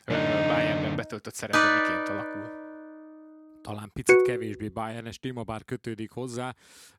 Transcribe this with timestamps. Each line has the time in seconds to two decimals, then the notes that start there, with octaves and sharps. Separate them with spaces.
0.10 F#2 D3 D4 D#4
1.53 D#4 B4 D5
4.09 F#4 B4 C#7